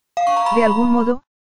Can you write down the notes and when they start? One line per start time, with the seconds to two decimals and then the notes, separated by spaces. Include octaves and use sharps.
0.17 F5
0.27 C#6
0.37 A#5
0.46 B5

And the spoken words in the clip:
De algún modo,